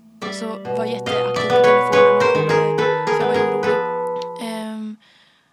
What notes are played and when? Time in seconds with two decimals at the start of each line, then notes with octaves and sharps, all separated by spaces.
0.22 G3 D5 E5
0.65 B2
1.06 B2 D#5 F5
1.36 D5 E5
1.50 B3
1.64 B4 C#5
1.92 G#3 B4 C#5
2.20 A#4 C5
2.35 D#3
2.49 G#4 A#4
2.78 D#3 A4 B4
3.07 G#4 A#4
3.20 B3
3.34 G#4 A#4
3.63 F3 A4 B4